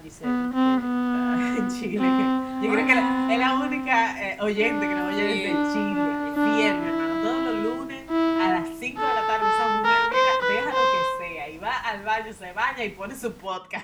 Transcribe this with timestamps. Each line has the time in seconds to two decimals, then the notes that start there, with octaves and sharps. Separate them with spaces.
0.24 B3
0.54 C4
0.82 B3
1.99 C4
2.42 C4
4.60 D4
5.49 D4
5.92 D4
6.36 D4
6.79 E4
8.10 E4
8.98 A4
9.41 A4
9.85 A#4
10.14 C5
10.43 B4
10.72 C5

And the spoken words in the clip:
Giselle, que está en Chile, que yo creo que es la única eh, oyente que nos oye desde. Chile, Ay, fiel, sí. mi hermano, todos los lunes a las 5 de la tarde esa mujer, mira, deja lo que sea y va al baño, se baña y pone su podcast.